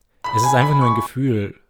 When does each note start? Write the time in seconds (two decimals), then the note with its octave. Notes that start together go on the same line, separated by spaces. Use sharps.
0.24 B5
0.43 G#5
0.62 B5
0.81 C#6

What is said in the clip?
Es ist einfach nur ein Gefühl.